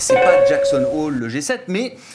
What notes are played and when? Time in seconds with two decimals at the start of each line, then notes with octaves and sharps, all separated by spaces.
0.10 C5
0.16 F#5
0.22 C5
0.28 C#5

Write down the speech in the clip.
C'est pas Jackson Hole, le G7, mais